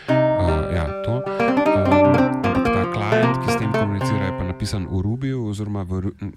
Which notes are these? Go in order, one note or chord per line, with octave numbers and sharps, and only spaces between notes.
C3 D#4
G3
G3
G3
A#3
C4
D4
G3 D#4
C4
D4
C3
A#3
C4
F3 A#3
C4
A#3
F3
A3
C3 A#3
A#3
C3
A3
C3 C4